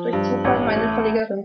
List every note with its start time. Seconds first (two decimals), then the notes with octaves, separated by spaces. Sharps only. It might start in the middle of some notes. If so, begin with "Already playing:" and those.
Already playing: F3
0.13 G2
0.45 A1
0.76 A3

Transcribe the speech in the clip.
durch Zufall meine Verlegerin